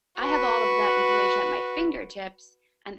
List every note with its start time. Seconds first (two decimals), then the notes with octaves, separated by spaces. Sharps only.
0.19 F#4 B4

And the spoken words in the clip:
I have all of that information at my fingertips and